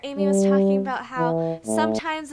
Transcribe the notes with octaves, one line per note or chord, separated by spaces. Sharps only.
G3
E3
A2